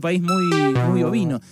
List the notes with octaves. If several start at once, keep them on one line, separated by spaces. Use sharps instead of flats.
E6
G4
B2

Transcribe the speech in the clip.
país muy, muy ovino.